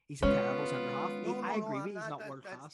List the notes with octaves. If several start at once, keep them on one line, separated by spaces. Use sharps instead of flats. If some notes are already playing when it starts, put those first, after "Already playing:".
D#3 G#3 B3 C#4 F4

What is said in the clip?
He's a terrible centre half. No, he, no, I agree no, with He's not that, world that's, class.